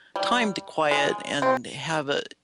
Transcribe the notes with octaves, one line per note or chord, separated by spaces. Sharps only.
G3
G#3
C4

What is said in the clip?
time to quiet and have a